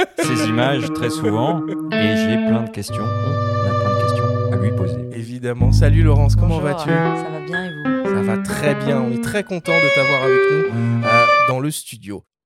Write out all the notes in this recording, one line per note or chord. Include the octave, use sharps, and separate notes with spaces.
D#3
A3
G#2 B2 D5
G#1
E3
F#4
G#6
C4
G3
G#3
G#3
A#3
F#6
C#5
G4
A#2
D5